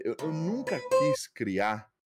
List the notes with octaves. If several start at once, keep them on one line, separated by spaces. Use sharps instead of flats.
D2
B4
C5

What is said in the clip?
Eu, eu, nunca quis criar